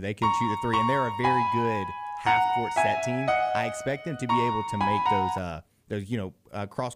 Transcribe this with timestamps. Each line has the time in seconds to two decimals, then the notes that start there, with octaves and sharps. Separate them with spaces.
0.22 A#5 C#6
0.73 A#5 C#6
1.24 G#5 B5
2.27 F#5 A#5
2.76 E5 G#5
3.28 D#5 F#5
4.29 A#5 C#6
4.81 G#5 B5
5.06 F#5 A#5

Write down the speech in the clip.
They can shoot the three, and they're a very good half court set team. I expect them to be able to make those uh those you know uh, cross